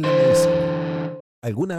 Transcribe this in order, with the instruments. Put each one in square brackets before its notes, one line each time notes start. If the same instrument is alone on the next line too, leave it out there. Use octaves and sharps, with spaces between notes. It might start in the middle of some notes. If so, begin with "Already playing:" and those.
[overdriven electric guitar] D3 E3 [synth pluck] C5